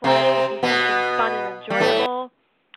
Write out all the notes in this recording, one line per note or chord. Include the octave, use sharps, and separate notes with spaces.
C3 C4
B2 B3
G3
A2 A3